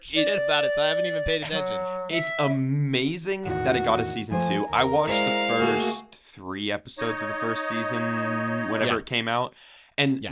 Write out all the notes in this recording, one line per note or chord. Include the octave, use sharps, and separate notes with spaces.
D5
F#3
E5
E2 A2 D#3 F#4
F3 A3 C5 G#5
D#2 A#4
G#3 E4 C5 D5 F5
D2 A3 A#3 F#4 G#4
D#4 C#5 D#5